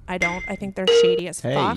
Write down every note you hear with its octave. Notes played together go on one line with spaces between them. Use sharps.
C7
A#4